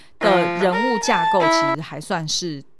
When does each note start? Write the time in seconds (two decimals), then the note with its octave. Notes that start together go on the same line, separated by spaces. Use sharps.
0.21 F3
0.73 A#4
1.03 A5
1.40 E4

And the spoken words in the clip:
的人物架构其实还算是